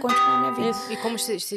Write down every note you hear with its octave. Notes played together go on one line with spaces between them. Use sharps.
B3 G4 D#6